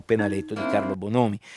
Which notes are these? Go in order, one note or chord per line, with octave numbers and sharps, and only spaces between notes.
D#4
A#3 C4 D4 E4